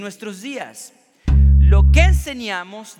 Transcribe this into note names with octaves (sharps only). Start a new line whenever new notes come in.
C#2